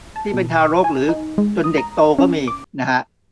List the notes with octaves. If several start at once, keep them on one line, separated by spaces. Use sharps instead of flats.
A5
B2
C#6
G#5
D#4
G#3
D#6
A#5
C#4
D6